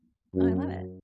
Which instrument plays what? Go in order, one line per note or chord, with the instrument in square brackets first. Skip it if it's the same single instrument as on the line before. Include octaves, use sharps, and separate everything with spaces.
[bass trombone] F#2